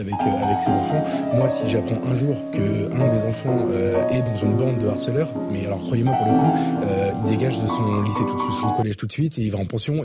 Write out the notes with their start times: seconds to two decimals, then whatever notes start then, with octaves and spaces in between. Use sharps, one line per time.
0.12 G#5
0.19 F2 F5 G5
0.42 F#5 G#5
0.55 F#5
0.66 D3 F3 G#3 C#4 F5 G5
0.90 D#5 F5
1.13 C#3 E5
1.22 D#5
1.31 D5
1.40 C#5 D#5
1.60 F3 A3 C4
2.06 C#3
2.53 E3 G3
3.00 A2 C#5 D#5
3.47 F#3 B3 D4 F4
3.94 B2 C#5 D#5
4.41 G3 B3 D4 F4
4.88 C#3
5.35 F3 G#3 C#4
5.82 F2
6.06 G5
6.12 E5 F#5
6.29 C3 E3 A3 C#4
6.38 G#5
6.44 F5 G5
6.75 A#2
7.23 F3 A3 C#4 E4
7.69 B2 B5 C#6
7.92 C6 D6
8.15 G3 B3 B5 C#6
8.40 B5 C#6
8.62 D3 F#5 G#5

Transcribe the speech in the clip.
avec avec ses enfants. Moi, si j'apprends un jour que un de mes enfants est dans une bande de harceleurs, mais alors croyez-moi pour le coup, il dégage de son lycée tout de suite, son collège tout de suite, et il va en pension,